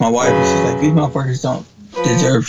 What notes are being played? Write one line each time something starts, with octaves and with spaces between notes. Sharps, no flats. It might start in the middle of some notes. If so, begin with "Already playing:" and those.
F#2 C#3 F#3 B4
F3 B4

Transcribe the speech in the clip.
my wife is just like these motherfuckers don't deserve